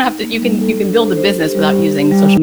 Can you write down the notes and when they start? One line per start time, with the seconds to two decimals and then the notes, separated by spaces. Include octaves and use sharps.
0.04 D#4
0.23 A#3
0.42 G3
0.61 A4
0.80 D4
0.98 C5
1.17 C5
1.36 G4
1.55 G3
1.73 G4
1.92 G4
2.11 G3